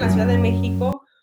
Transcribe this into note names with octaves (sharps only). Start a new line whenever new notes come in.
F#2